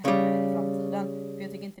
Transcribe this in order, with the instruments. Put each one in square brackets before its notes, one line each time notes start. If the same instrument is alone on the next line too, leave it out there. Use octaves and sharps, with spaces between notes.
[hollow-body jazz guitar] C#3 G3